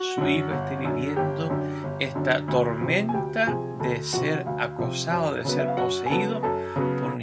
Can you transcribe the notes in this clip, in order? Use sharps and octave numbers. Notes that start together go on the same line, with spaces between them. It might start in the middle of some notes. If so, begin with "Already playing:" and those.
Already playing: F#4 F#5
F#2 D3
G1
F#2 D3
G1 G4 G5
F#2 D3
G1
F#2 D3
D2
C3 F3
G#5
D2 G4 G5
C3 F3 G#4 G#5
D2 A4 A5
C3 F3 F#4 F#5
D2 F5
C3 F3
F#2
C#3 F#3 B3
E5
F5
F#2 F#4 F#5
G#5
C#3 F#3 B3 A4 A5
F#2 A4 A5
C#3 F#3 B3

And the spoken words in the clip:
su hijo esté viviendo esta tormenta de ser acosado, de ser poseído por un